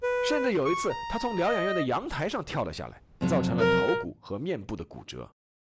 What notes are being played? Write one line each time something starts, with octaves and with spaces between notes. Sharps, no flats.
B4
C#6
A#5
D#5
F2 C3 F#3
A#4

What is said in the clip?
甚至有一次他从疗养院的阳台上跳了下来，造成了头骨和面部的骨折。